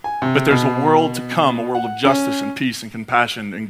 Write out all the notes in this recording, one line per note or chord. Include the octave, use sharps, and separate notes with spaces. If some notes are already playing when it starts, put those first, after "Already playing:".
G#5
C3
B2
F#5
C#4